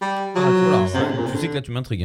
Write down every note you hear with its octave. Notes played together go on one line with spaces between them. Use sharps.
G3
F#3
C3
D3
C3
A#2
C3
D3